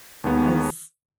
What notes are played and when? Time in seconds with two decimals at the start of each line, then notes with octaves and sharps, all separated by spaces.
0.24 D#2 D#3 G#3 B3